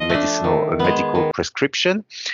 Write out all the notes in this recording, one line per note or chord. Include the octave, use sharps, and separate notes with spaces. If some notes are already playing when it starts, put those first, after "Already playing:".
Already playing: F3 D#5
A3 D4
D#3
G#3 B3
D#3